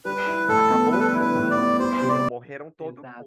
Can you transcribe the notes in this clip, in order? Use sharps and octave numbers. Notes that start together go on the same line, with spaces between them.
G3 B4
E4
A2 A4
B3
G3 B4
A4
B4
E4
B4
A2
D5
B3
G3 C5
C3 C5
D5